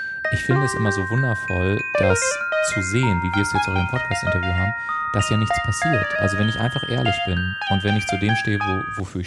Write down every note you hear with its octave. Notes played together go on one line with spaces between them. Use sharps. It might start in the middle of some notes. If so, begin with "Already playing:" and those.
Already playing: G6
D#5 A#6
F4
G4 C6
G6
G6
D#7
D#7
D5
C5
A#4 F6
C5
D5
F6
D#5
C7
A#5
G5 F6
G#5
D#7
G5
D#5 A#6
F5
D#5 F6
F5
A#6
D#6
D#5 F7
F5 A#6
F5 G#6
D#5
D5
D#5 G#6
G7
G7
F5 F7
G6
G#5
G5 G7
G5
D7
F5
G5 G#6
G#5 D#6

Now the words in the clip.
ich finde es immer so wundervoll, dass zu sehen, wie wir es jetzt auch im Podcast-Interview haben, dass ja nichts passiert. Also wenn ich einfach ehrlich bin und wenn ich zu dem stehe, wo, wofür ich